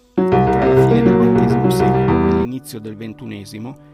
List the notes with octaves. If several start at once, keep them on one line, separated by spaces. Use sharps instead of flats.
F#3
C2
C2
C3
C2
A#3
F#3
A#2
C2
C2
F#3
C2
G3
E2
G3